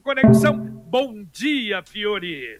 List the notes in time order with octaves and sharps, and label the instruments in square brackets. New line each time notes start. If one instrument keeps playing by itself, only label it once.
[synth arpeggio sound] C3 A3